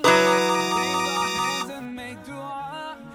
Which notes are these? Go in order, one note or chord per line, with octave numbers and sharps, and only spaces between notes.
F#3 E4 B4 A#5 D6 D#6